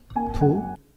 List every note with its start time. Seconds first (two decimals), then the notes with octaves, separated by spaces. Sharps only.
0.15 A#3 G#5
0.41 F#2 F#5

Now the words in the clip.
to